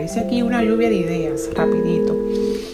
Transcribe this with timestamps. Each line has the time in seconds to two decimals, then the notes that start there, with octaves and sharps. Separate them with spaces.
0.10 G3
0.57 E4 A#4
1.56 G#3 B3 G#4 A#4